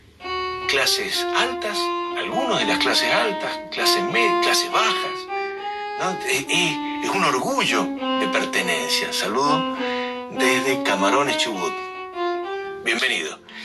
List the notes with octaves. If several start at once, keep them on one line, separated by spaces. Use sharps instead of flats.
F#4
G4
F4
F4
E4
D4
D#4
F4
F4
F#4
G4
G#4
D4
C#4
C4
B3
C4
B3
C4
C#4
D4
D#4
F#4
F4
G4